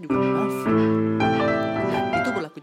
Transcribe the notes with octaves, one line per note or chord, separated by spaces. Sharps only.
C3 G3
A2 E3 A3
C3 E3 A3 G5
D5
E5
B2 G3 E5
G5
F5